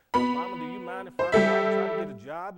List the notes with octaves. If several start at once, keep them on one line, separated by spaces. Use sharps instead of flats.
B3 B5
C5
G3 G4 A4 E5